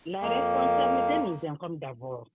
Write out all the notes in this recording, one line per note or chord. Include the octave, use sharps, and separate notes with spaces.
F2 A#3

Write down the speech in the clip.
La responsabilité nous incombe d'abord.